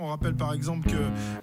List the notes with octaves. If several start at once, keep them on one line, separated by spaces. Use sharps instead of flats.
B2
G#2 C#4